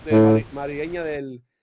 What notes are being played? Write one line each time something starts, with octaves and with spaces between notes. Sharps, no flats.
A2